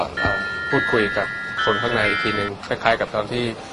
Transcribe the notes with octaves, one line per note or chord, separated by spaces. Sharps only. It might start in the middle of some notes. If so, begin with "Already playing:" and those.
F6 A6 A#6
G#6 B6
E6 F#6 G6 A6 G7
G#6 E7
F6 G6 A#6 C7 D7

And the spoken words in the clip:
เอ่อพูดคุยกับคนข้างในอีกทีหนึ่งคล้ายๆ กับตอนที่